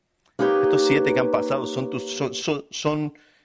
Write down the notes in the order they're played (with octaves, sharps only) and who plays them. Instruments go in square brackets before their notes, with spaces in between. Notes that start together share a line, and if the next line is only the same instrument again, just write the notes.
[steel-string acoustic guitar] A#3 D#4 G4 B4 C#5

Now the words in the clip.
Estos siete que han pasado, ¿son, tus, son, son,